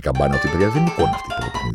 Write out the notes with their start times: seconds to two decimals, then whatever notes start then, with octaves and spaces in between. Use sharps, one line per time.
0.15 G5
0.33 D5
0.47 A4
0.60 A4
0.75 G4
0.87 A4
0.99 G5
1.13 C6
1.30 F5
1.41 A#5
1.55 B5